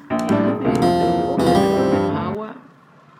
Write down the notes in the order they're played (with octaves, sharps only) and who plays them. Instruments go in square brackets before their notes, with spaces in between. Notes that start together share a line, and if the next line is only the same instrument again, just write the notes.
[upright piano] A#1
A2 G3 D4
E1
D2 C3 F3 A#3
[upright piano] F2 [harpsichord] F3
[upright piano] E3 A#3
E1
[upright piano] E2 C3 G3 [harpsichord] E3
[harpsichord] F3
[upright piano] A1 [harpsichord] G3
[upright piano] A2 F3 C4
G2
D3 A3